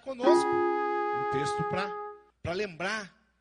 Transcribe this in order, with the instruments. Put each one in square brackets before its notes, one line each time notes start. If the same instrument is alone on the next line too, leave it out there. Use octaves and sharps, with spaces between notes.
[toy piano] C#4 F4 [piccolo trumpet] G#4